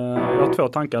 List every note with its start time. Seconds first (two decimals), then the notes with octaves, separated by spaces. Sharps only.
0.16 B2 F#3 B3 D4 E4 G4
0.33 F#4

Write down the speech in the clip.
jag har två tankar.